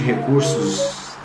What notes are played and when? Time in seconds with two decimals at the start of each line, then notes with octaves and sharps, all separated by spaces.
0.09 F#5
0.15 F5
0.39 D#4 G4 A#4 E5
0.76 C#5